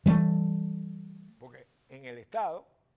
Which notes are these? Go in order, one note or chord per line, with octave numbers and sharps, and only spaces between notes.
E3 G3 A3